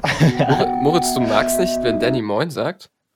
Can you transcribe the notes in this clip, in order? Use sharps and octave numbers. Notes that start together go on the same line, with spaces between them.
B3 F#4 F#5
G5
F#5
G5
F#5
B3 F#4 E5
D#5
E5
G3 D#4 F#4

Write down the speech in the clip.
Was? Moritz, du magst nicht, wenn Danny Moin sagt?